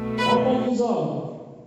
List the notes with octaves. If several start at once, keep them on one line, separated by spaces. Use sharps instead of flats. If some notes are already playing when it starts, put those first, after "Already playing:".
Already playing: B2 A3
B4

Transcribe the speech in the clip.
Olha Paulo diz: ó,